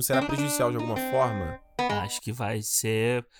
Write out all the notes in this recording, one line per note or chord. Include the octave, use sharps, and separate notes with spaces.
C4
D4
D#4
D4
D#4
C4
B3
G#3